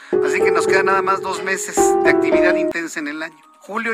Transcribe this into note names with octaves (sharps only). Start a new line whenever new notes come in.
F#4 G#4
G4 A4
F#4 G#4
F4 G4
E4 F#4
D#4 F4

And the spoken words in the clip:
así que nos quedan nada más dos meses de actividad intensa en el año, julio